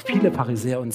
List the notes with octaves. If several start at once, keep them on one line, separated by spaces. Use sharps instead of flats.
A3 B3 E4 G#4 C5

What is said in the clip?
viele Pharisäer und